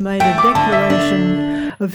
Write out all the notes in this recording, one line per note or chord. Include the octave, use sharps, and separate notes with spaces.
A3 G5
D6
D3 A5
E5
D4